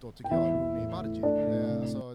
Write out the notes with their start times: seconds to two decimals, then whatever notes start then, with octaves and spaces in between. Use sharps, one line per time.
0.24 G5
0.31 E2 E4 E5
0.54 E2
0.77 A2
1.00 A2
1.23 A3 D4 D5
1.47 A2
1.70 C3